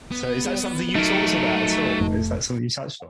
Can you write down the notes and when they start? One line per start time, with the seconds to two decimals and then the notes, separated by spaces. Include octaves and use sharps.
0.11 B3
0.95 F#3 A3 D#4 A#4
2.01 F1 A3